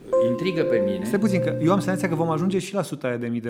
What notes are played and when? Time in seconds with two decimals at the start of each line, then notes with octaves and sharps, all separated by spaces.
0.13 F4 C5
0.35 D4
0.56 F4
0.77 A3
0.99 A3
1.21 B2
1.42 D4
1.63 D4
1.85 D4
2.07 F4
2.29 F4